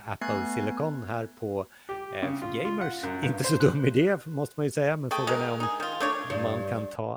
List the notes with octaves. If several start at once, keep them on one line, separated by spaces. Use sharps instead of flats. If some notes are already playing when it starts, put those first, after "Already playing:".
A3 B3 G#5 F#6 G#6 C7
G4
C#3
F4
F4
F#5
F#2
G2
C5
F#6
A3 G#4 G5
G#3 A#4
D#4 G#4
D#3 F4
A3 D4 C#5
G2